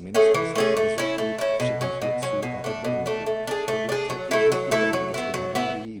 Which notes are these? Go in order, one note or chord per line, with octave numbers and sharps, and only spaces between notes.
A3 C#4 G#4
E3
A3 C#4 G#4
A3
C#4 E4
A3
C#4 E4
B2
F#3 C#4
B2
F#3 C#4
B2
A3 D4
B2
A3 D4
A3
D4 G#4
A3
D4 G#4
F#3
A3 E4 A4
F#3
A3 E4 A4
F#3
B3 E4
F#3
B3 E4